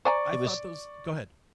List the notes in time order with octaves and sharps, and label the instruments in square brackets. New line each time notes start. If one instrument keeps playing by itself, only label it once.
[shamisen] C5 G#5 A#5 [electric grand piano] D5 C#6